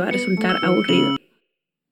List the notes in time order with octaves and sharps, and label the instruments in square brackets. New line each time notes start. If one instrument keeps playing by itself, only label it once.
[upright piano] B3 [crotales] C#7
[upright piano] A3
[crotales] E6
[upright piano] E3
[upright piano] C#3 [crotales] F#7